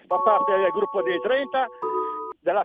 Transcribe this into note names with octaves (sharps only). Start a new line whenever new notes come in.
F#4 C#5 A5 C#6
F#4 B4
D#4 F#4 A4 B5 D#6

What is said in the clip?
fa parte del gruppo dei 30 della